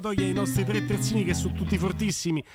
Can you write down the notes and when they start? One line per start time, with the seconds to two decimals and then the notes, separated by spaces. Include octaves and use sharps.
0.18 B2 C#4
0.36 C4
0.55 B2
0.74 D4
0.92 C3 G#3
1.30 E2
1.66 D#2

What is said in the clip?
toglie ai nostri tre terzini che sono tutti fortissimi,